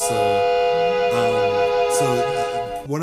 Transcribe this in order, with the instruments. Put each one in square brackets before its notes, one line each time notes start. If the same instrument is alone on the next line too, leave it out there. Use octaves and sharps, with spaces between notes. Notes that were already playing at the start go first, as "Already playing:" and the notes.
[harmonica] G#4 B4 F5